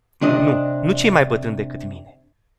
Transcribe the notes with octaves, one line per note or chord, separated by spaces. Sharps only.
C3 D4 D#5